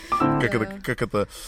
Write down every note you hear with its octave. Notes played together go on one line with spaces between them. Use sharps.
D6
D3 C4 E4 E6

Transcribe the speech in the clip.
Как это, как это,